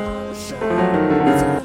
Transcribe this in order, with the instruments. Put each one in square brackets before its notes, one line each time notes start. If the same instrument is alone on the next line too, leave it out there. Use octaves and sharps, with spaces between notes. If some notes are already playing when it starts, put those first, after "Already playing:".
Already playing: [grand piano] G#3
A3
F3
F#3
D#3
D3
D3
C#3